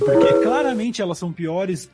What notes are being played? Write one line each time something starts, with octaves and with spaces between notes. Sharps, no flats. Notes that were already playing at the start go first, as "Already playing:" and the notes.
G#4
C#5
E4
B4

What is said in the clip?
Porque claramente elas são piores.